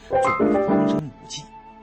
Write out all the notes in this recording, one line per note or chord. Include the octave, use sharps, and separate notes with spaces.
B4 C5 G5
C6 D#6 E6 C7
G#3 A3 D4 F4 A#4
G4 D5
G3 A3 D4 E4 G4 A#4